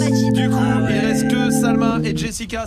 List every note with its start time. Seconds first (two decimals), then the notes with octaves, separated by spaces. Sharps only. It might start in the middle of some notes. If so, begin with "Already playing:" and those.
Already playing: A#2 A3 C4
0.11 A5
0.37 G5
0.88 D3 A3 C4
1.91 D#3 A#3